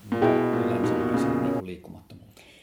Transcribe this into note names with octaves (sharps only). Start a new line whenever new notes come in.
A#2
B2 E4 G#4 D#5 G5
A#2
B2 D#4 G4 A#4
A#2
B2
A#2 C#3
A#3 C#4